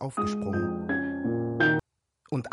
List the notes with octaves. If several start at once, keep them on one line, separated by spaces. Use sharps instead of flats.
G#3 D#6
F2 G6
C#4 G#6
A#2
D#3 G6